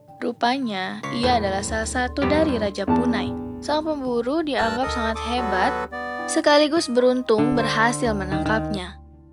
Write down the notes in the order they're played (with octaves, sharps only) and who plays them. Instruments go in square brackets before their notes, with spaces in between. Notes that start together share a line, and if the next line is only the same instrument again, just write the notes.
[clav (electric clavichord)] C#2 C#5 [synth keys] D6 B6 C7
[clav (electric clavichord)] A#1 A2 [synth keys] E2
[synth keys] F2 F3 G3 [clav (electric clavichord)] C3 B3 G4
[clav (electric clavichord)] A2
[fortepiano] E2 A5
[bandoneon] G2 A#4 A5 E6 F#6
A4 A#4 D#5 D#6
A4 D6 D#6
F#3 B3 F#4 A4 B4
B3 D5
[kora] D#5
D3
C5
D#3
D#3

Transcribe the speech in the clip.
Rupanya, ia adalah salah satu dari Raja Punai. Sang pemburu dianggap sangat hebat, sekaligus beruntung berhasil menangkapnya.